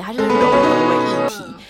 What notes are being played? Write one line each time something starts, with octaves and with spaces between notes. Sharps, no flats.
G#3 A4
B3 B4
C#4
B3 B4
B2 C#4 C#5
D#4 D#5